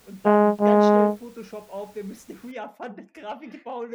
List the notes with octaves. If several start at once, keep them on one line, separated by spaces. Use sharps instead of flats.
G#3
G#3